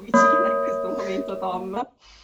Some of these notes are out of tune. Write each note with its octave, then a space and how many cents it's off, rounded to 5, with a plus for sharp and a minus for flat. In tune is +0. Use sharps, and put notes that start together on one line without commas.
A#3 +0 C#5 +0